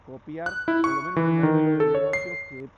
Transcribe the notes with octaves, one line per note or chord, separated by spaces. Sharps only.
F#6
E4
C#6
E3
D#3
A4
C#5
C7